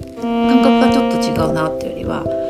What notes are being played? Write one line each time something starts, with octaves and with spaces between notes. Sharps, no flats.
A#3